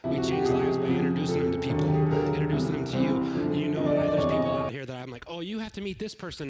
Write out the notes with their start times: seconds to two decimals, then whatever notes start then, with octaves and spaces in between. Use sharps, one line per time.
0.04 C#2 C3 F3 E4
0.18 F#4
0.32 G4
0.45 C#2 C3 F3 G#4
0.87 F2 C#3 F3
1.28 F2 C#3 F3 A4
1.69 D#2 D3 F#3
1.88 G4
1.95 G#4
2.02 A4
2.11 D#2 D3 F#3 A#4
2.52 C2 C3 E3
2.93 C2 C3 E3 C5
3.35 F#2 D3 F3
3.76 F#2 D3 F3 D#5
3.86 D5
3.97 D#5
4.08 D5
4.17 E2 C3 E3 C#5
4.32 D#5
4.45 C#5